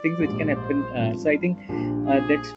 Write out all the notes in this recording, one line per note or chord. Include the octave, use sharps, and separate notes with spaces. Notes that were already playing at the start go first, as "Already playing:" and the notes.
Already playing: D5
A#1 G#2 G3
C5
G#1 G2 F3
A#1 A#2 G3 D4 G4
G#4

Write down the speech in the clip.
things which can happen uh, so i think uh, that's